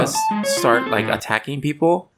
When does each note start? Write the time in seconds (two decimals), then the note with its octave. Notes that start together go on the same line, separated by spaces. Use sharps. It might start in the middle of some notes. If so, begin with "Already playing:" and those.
0.15 A5
0.31 G#3
0.43 C#5
0.57 F4
0.73 C4
0.86 A4
0.99 A2